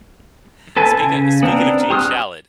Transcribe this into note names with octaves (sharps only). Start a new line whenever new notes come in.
A4 B4 G#5 A5
C#3 G#5
B3 C4 D4 A#4
G4 C6 D#6 F6 F#6